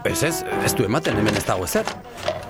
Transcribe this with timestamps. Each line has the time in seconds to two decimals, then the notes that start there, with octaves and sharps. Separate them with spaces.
0.10 E4
0.30 F#4
0.51 A1 G2 E3 G4
1.13 D2 C3 E3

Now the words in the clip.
Ez ez, ez du ematen hemen ez dago ezer.